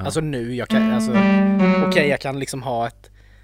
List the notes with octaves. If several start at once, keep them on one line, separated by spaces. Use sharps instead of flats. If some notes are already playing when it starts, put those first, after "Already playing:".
A3
G3
F#3